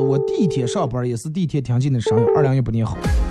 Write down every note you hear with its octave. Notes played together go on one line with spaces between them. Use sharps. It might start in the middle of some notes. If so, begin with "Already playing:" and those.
Already playing: G4 A4
A4
A#4
G4 A4